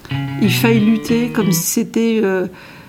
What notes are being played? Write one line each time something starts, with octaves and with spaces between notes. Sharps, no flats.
C#3
C#3
B2
C3
D3
D#3
E3